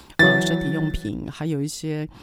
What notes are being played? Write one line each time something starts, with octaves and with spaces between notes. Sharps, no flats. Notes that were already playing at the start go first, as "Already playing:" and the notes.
E3 F#3 A6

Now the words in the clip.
呃身体用品，还有一些